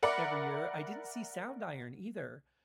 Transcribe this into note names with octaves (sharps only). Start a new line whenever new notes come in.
A#4 D5 E5 F#5 B5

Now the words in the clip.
every year. I didn't see Soundiron either.